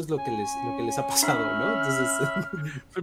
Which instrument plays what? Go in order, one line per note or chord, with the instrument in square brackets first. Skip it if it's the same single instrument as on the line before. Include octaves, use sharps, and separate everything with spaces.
[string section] C#4 [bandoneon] G#5
[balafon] D4 [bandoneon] E5 B5 [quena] F6